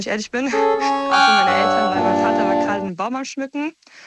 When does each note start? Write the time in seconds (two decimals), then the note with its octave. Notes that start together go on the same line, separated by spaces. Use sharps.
0.52 C#4 G#4 A4
0.81 C#4 C#5
1.12 G5 G#5 C#6 D6 F6 F#6
1.47 G2 C#5 F#5 E6
1.95 G2 A#2 D4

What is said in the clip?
ich ehrlich bin. Auch für meine Eltern, weil mein Vater war gerade den Baum am Schmücken